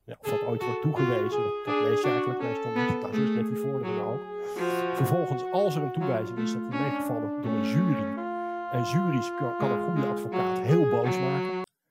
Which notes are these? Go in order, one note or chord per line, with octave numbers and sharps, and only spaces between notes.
G#4 A4
F#4 A4
F4 F#4
G#4
D4 G#4
D4 F#4
C#4 A4
B3
A3 G#4
F#3 G#4
F3 F#4
F#3 F4
A3
C#4 D4
A3 C#4
F4
G#3
G#3
F#3 F#4
G#4
F#3 F#4